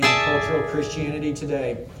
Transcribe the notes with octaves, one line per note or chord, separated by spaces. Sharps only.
G#4 D5 E5 A5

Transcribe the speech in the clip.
in cultural Christianity today,